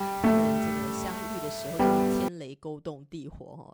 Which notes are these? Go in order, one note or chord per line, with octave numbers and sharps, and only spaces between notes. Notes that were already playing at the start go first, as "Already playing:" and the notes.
Already playing: G3
A3
G3 B3